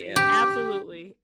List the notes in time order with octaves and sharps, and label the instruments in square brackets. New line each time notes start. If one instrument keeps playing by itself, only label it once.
[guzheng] G4